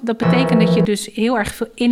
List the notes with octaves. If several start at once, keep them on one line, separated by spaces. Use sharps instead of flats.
A#1 E3 E6